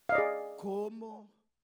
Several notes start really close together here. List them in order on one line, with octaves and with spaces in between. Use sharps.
F5 D#5 D5 G#4